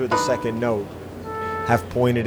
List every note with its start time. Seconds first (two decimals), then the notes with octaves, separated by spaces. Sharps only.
0.11 D4 D#4 B4
1.25 A4